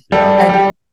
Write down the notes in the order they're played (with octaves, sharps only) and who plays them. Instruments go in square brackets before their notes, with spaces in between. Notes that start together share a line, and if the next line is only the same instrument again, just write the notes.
[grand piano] G3 [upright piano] A4
[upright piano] G4
[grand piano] G3 [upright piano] G4